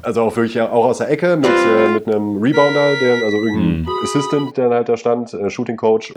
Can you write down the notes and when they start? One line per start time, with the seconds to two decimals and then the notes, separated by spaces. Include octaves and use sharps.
1.44 G3 C4 F4 B4
2.53 A#4 B6
3.87 F#4 G#4 B5 D#6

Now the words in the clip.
Also auch wirklich auch aus der Ecke mit, äh, mit einem Rebounder, der, also irgendein mm. Assistant, der halt da stand, äh, Shooting Coach.